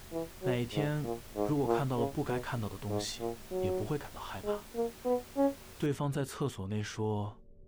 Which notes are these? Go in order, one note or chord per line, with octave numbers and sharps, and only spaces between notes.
E3
F#3
G#2
A#2
G#2
A#2
C#3
B2
G#2
A#2
F#3
G#3
A#3
B3
C#4